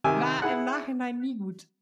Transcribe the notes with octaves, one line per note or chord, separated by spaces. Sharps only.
C3 D#3 G4 G#5 E6
E4 G#4 F#5